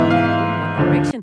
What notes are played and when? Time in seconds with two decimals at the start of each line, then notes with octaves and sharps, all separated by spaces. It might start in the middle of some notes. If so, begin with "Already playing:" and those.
Already playing: G#2 E3 G#3 B3 E5
0.10 F5
0.77 D#2 D3 F3